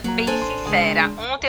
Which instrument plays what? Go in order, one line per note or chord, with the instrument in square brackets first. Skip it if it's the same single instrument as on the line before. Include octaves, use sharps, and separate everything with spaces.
[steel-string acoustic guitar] F#3 [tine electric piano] A#3 A#5
[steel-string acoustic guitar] D4 [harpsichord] A4 C5 G#5
[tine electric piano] C6
[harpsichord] C#2 G#4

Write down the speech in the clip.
bem sincera. Ontem